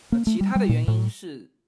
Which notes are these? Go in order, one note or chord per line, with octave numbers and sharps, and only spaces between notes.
A#3
A3
G3
G3
A#2
A2